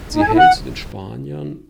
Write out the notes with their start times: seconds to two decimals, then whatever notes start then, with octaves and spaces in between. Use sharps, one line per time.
0.16 D#4
0.22 G#5
0.27 A4
0.33 E4
0.39 F#5